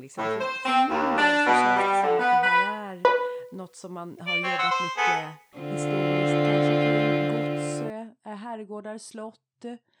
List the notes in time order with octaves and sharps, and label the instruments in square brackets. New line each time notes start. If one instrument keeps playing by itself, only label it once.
[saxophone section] A2
C5
C4
D#2
D4
B2
G3
D3
B3
B4
[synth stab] B4
[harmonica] D5
C4 C#5
C5 F#5 E6
C5
B3 G#4 A4
[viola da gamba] D3 C4 F4